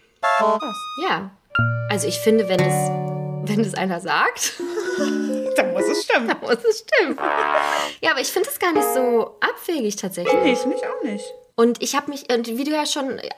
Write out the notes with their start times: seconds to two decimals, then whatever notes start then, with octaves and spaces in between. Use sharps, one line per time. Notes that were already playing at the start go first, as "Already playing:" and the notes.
0.23 C#5 E5 F5 A5
0.40 G#3 A3
0.60 D#6
1.55 A#2 D5 F6
2.59 D3 F#3
4.60 F4
4.85 F#4 F#6
4.98 A3 D4
5.29 C5
5.46 C5
5.79 E4 F4 G#4 B5 B6
7.19 D2
8.76 A#3 G#4
10.25 A4 B4 C5 G#5